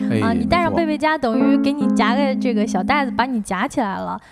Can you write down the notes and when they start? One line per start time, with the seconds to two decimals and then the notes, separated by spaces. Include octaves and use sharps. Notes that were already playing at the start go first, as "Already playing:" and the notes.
Already playing: G#3 C4
1.34 C4
1.40 A3 C#4
1.81 G#3 C4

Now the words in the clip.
啊，你带上贝贝佳，等于给你夹个这个小袋子，把你夹起来了。